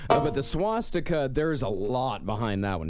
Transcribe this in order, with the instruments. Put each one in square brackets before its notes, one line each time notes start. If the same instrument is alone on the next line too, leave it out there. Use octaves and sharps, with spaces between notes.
[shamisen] A#3 E4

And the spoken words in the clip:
Uh, but the swastika, there's a lot behind that one.